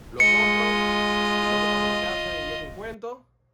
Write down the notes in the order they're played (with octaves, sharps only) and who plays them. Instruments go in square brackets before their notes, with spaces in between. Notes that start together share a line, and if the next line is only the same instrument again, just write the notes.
[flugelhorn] G#3 [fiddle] F4 D#5 [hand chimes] C#7